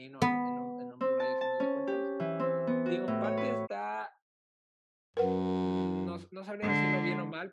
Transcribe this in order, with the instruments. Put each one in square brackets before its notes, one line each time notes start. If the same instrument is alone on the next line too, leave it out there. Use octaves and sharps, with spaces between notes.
[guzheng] B3
[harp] C4
A5
A5
C#4
G4
E3
C4
B3
F#4
A2
C#5
B4
[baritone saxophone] F#2 [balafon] A#4 B4 F#5
[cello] D3 G#3